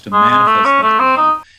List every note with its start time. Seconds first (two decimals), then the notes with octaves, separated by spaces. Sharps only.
0.12 G#3
0.30 G#3
0.47 A3
0.65 C#4
0.82 A3
0.99 C4
1.17 D#4